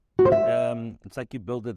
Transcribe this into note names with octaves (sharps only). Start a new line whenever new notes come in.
F#4
C5
E5